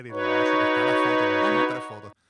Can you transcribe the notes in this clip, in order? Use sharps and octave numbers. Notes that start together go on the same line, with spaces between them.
D#4 F#4 B4 C#5